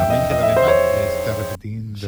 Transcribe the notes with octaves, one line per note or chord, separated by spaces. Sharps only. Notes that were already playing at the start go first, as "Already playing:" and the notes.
Already playing: E2 C#3 F3 E5 G5
D#5
D#5
E5
C5
C#5